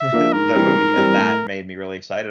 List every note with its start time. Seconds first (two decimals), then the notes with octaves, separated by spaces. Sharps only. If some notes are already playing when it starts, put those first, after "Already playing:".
Already playing: E5
0.12 F3 A#3 D4
0.33 G#2 A#4
0.54 E3 G3 C4
0.75 G#2
0.96 E3 G3 C4
1.17 A2